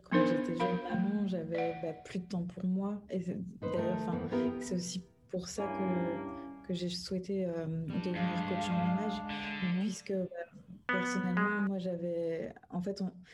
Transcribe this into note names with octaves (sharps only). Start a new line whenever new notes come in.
B3 D4 D#4 A#4 C5
A#4 F5 B5
A3
D5 F#5
D#4 B4 C5
D#3 A3 A#4
F2 E3 A#3 B3
B3 E4 G4 A#4
G2 A#3 C#4 E4 G#5
G3 D4
G2 G#3 D4 F5
D3
B3
G#3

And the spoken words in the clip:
Quand j'étais jeune maman, j'avais bah, plus de temps pour moi. Et d'ailleurs, enfin, c'est aussi pour ça que que j'ai souhaité devenir coach en image, mhm. puisque bah, personnellement, moi, j'avais, en fait,